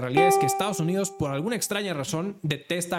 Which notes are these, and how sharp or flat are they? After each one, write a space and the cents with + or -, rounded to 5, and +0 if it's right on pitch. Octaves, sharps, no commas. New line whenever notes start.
G4 +0